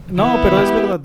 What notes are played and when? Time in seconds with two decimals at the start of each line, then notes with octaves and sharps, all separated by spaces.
0.19 B3 E4
0.57 G4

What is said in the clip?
No, pero es verdad.